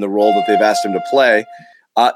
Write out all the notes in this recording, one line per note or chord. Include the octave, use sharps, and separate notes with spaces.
F5
F5